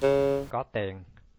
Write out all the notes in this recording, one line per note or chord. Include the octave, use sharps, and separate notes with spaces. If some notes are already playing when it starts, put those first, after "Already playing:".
C#3